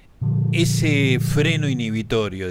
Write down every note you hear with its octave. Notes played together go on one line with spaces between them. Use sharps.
A#2 D3 F3 G3